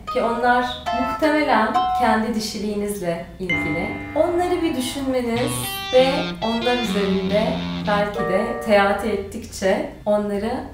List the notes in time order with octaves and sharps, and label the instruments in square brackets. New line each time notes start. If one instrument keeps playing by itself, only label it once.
[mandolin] D#5
F4 A4 E5
G#4 E6
F#5 C6 E6
[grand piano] D2 G2 F#7 [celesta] C7
[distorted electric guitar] B2
G4
F3
E5
F4
F#2
F2
F2
[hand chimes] A#4 D5 F#5 D6 A#6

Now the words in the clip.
Ki onlar muhtemelen kendi dişiliğinizle ilgili. Onları bir düşünmeniz ve onlar üzerinde belki de teati ettikçe onları